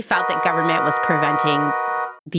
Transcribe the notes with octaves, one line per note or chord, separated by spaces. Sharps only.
F#4 A#4 B4 D#5